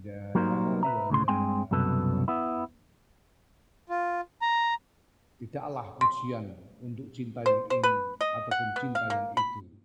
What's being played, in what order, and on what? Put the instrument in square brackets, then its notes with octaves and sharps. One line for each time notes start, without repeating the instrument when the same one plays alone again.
[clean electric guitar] F#3 G3 A#3 D#4 A#4 C5
B4 E5 A#5
D2 A2 C#3 C6
G2 G#3 C4 G5 G#5 C6
C2 F#2 B2 A4 B4
B3 E4
[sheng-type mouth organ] F4
A#5
[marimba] C6
[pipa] C5
C5
B4
D#5
F#5
B3
F5
A#3
B5